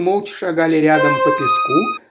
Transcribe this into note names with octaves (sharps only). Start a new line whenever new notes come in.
C5
D#6